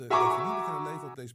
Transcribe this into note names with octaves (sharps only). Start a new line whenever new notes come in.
F#4 E5 G#5 A#5 C#6 D6